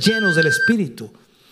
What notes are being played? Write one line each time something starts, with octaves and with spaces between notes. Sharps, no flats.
G6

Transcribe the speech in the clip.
llenos del Espíritu.